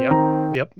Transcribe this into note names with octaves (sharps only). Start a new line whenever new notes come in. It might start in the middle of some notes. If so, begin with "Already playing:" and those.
Already playing: C4
D#3 A#5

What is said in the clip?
Yep. Yep.